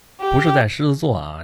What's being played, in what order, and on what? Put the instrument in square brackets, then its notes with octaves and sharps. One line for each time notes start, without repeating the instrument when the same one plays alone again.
[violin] G4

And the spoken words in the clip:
不是在狮子座啊。